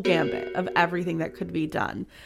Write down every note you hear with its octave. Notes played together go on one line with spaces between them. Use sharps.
B3 F#4 G4 A#4 C#5